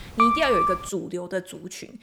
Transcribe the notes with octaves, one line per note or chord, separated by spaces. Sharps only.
D6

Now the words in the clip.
你一定要有一个主流的族群。